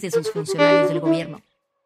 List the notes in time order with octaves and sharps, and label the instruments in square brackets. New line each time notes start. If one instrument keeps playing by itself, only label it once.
[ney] A#4
A4
G#4
G4
[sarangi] D4 [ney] G#4
[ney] G4
F#4
F4
E4